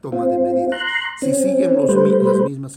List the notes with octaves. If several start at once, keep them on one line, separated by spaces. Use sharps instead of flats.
C4 F4
A#5 C6 F#6
C4 C#4
G3 A3 B4 C5